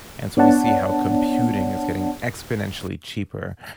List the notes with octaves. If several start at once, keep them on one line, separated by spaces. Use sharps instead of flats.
B3 D4 C#5 D5 F#5 A5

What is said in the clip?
And so we see how computing is getting exponentially cheaper,